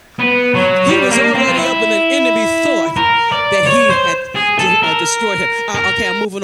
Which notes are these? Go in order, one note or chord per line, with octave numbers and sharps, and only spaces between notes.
B3
F#3
G3
A#3
C4
F4
E4
A#4
D5
C#5
C5
G#4
A4
A#4
A#4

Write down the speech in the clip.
He was already up when the enemy thought that he had de- uh, destroyed him. Uh, okay, I'm moving